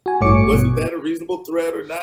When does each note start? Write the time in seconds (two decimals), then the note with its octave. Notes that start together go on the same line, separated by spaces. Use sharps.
0.06 F#4 G#5
0.21 A1 G2 A3 C#5 D6 C#7
0.54 B2